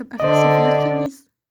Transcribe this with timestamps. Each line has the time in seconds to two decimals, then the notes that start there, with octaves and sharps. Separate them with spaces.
0.20 D3 C5 D5 D#5